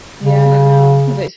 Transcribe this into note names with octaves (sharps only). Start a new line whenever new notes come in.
C#3